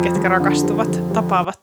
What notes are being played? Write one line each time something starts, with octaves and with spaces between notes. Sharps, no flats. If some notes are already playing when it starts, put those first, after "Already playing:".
Already playing: F2 F3
F2
D3
F3
F2
F2